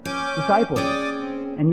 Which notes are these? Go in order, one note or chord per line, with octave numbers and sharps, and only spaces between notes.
C#4 G#5 D6 G6
C#4 G#4 D5 G5 D6 D#6
C4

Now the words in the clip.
disciples. And